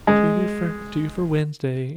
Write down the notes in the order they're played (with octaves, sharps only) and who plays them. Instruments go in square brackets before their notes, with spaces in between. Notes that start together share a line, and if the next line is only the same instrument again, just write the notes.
[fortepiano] G#3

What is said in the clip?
Two for two for Wednesday.